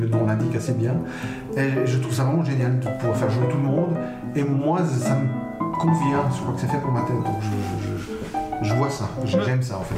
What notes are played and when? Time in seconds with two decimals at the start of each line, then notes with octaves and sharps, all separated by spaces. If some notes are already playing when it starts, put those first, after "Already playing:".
0.12 E3 D#5
0.39 E3
0.67 C4
0.95 E2
1.22 C3
1.49 A3
1.76 D#3 D#5
2.05 E4
2.32 D#4
2.59 C4
2.86 C4 E5
3.04 D#5
3.14 C3
3.22 C5
3.41 D#3 B4
3.68 G3
3.77 C5
3.95 B3 D#5
4.23 B2
4.51 D#3
4.78 D#3
5.01 D#5
5.05 A2 E5
5.33 B3
5.60 E3 C6
5.73 B5
5.87 E3 A5
6.02 B5
6.14 F#2 B5
6.42 F#2
6.69 A3 A5
6.84 B5
6.97 D#4 B5
7.25 E4 G5
7.52 B3
7.80 D#4
8.07 A3
8.34 D#4 G5
8.52 F#5
8.62 D#4
8.70 E5
8.89 D#3
9.17 C4
9.33 C5